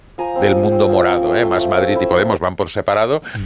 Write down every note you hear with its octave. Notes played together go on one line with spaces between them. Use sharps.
F3 G#5 A#5
C4
F3
C4
F3
C4
A3
A3
F3
C4
E4
F3